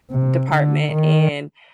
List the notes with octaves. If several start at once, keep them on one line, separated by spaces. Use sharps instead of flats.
C3
D3
D#3